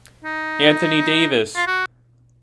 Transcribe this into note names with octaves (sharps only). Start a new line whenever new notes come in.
D#4
F4
F#4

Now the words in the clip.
Anthony Davis